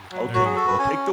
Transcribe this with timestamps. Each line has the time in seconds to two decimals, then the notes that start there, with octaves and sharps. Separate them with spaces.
0.11 F#3
0.34 F#3 F#4
0.45 G#4
0.56 F#4 A4
0.67 B4
0.79 C#4 G#5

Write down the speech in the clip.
it. okay, There you go. we'll take the